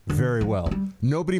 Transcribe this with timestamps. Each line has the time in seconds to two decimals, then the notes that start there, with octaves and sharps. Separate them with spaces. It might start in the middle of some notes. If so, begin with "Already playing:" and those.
0.09 D3
0.41 F3
0.66 F3
0.71 G3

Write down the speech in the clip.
very well. Nobody